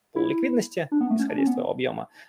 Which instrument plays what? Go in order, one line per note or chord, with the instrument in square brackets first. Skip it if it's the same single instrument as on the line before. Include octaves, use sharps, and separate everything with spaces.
[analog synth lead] E4
D4
B3
A3
C#4
D4
C#4
B3